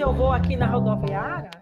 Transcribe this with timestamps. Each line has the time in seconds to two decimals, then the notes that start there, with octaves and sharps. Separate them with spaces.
0.06 C#2
0.26 F2
0.61 C3 G3
1.03 D3